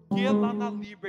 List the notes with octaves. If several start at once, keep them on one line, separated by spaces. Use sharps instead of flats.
G3
G#3
G#3